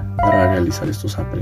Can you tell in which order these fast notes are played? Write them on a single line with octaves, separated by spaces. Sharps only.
F5 B5 E5 A#6